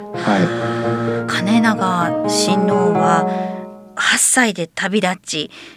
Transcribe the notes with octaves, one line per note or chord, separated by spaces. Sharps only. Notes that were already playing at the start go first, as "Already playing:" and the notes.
Already playing: G#3
F3
A#2
A#2
A#2
A#4
D#4
A#3
A#3
D#4
G#3
G#3
G#3
F#3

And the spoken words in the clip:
はい、金長親王は 8歳で旅立ち